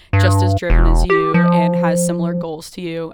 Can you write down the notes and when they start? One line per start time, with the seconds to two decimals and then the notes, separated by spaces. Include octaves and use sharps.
0.13 G2
0.70 E1
1.10 G4
1.34 F3